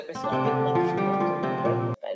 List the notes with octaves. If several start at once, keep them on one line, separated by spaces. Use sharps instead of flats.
C4
D4
C3 C4
D3 D4
F3 F4
G3 G4
F3 F4
C3 C4
C4
A#2 A#3